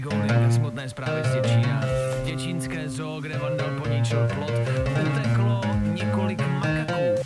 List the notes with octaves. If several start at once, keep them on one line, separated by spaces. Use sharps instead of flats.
G#2
A#2
D#3
C3
A#2
C#3
C3
C3
C#3
A#2
A#2
G2
A#2
C3
C#3
D#3
C#3
A#2
G#2
G#2
C#3
D#3
F3